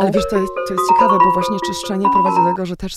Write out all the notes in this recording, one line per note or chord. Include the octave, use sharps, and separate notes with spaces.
A#4 C#5
F#4
A4 C5
F#4 D#6
A#5
A4 C5 B5
C#6
F4 B5
A4 C5
F4
A4 C5
C#4 B5
B5
F#4 A#4 A5
A#5